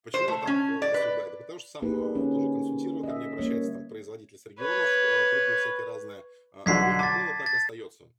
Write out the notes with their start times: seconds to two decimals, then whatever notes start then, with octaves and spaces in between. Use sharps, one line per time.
0.14 C5
0.28 A3
0.47 C#4
0.82 D5
0.94 B4
1.82 A#3 B3 D#4 G4 G#4 B4
2.15 D3 C#4
3.03 D#5 E5
3.39 G3 A#3 C#4 C#5
4.60 B4 C#5
6.66 B1 D3 F#4 G#6 B6 C7
6.99 A5 D6 A6
7.46 A6